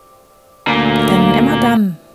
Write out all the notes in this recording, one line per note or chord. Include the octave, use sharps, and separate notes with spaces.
D2 A#2 A#3